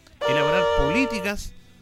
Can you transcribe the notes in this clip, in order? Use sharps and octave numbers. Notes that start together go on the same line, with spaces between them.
A#4 D5